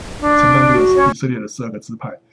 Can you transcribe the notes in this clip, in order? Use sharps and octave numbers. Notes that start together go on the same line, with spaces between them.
D4
F#4
C#4 C#5